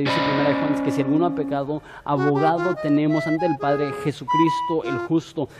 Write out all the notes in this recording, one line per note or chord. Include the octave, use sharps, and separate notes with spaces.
C#4 C5 D5 D#5 G#5 B5
F#4
G4
F4
D#5
E5
G#5
G#4
B5
B5
F4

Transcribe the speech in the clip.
Dice primera de Juan que si alguno ha pecado, abogado tenemos ante el Padre Jesucristo el justo.